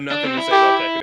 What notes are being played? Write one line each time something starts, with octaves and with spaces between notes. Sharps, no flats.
D4
C4
E4
G4